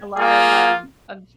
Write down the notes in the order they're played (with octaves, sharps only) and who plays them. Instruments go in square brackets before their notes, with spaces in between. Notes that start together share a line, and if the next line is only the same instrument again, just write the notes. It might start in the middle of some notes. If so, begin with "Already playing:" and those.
[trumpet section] A#3 F4 G#4